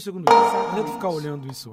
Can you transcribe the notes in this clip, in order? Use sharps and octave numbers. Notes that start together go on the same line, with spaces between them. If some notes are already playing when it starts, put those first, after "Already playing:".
A#3 A#4